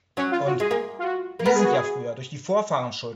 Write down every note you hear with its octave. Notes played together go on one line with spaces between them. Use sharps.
F#3 C#4
F4
F#4
G#3 G#4
A#3
F4
F#4
A#3
B3 A#4
G#4
F#4
G#4